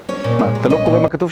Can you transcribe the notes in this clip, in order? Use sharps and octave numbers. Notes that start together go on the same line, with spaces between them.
C#4 C#5
A#2
G#3
A#2
C#4 D#5
A#2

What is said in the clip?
מה, אתה לא קורא מה כתוב